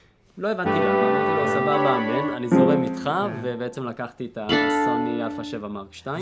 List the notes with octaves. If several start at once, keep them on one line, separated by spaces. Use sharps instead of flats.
G2 A3 G4 B4
D4 C#5 B5
F3 G#3 C4
D4 A4 F5 B5